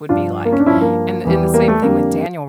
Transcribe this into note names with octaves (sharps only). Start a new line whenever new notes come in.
G2 F3 D4 F4
A#3
C#4
D4
G2 F3 C#4 E4
A#3
E2 E3 G3
A#3
A3
F2 D3 G3 A#3